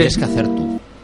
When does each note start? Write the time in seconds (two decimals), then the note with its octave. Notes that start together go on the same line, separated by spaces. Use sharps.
0.15 G3 A#3 E4